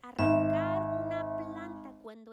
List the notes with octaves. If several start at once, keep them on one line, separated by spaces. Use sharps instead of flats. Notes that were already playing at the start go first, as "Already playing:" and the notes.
G#1 E5